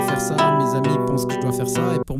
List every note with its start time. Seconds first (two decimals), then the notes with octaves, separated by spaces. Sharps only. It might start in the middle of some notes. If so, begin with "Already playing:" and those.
Already playing: B2 G3 G4
0.08 F4
0.38 G3 E4
0.84 B2
1.30 G3
1.75 B2